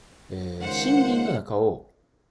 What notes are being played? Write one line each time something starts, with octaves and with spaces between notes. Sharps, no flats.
C#2 D#3 C5 F#5